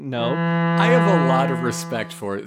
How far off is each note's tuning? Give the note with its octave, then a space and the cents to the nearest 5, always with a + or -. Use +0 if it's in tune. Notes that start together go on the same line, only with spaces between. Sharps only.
E3 +35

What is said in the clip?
No. I have a lot of respect for it.